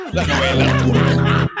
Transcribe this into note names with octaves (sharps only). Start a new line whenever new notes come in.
E2
C3 G3
E2